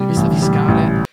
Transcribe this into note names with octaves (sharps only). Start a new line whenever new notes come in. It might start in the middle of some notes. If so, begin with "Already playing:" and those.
Already playing: C3 G3
E3
A1
D3
G3
A#2
A1